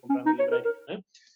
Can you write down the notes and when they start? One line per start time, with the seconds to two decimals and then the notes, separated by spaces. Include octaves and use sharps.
0.10 C#4
0.26 D#4
0.39 C#5
0.51 A#4
0.65 A#4